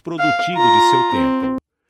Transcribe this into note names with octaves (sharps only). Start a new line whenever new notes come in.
F5
F4 A#5
C4